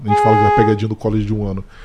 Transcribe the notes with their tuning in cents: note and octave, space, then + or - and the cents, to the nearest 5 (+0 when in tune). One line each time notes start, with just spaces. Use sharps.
G#4 +5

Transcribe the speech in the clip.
A gente fala da pegadinha do college de um ano.